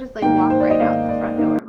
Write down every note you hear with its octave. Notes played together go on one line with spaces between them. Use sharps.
G#2 D#3 A#3 D#4 G5
C5
D5
D#5
G#2 D#3 A#3 D#4 F5
D5
D#3 A#3 D#4